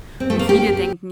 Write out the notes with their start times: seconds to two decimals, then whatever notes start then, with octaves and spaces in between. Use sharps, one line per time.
0.20 C4
0.30 A3
0.39 A#3
0.49 G4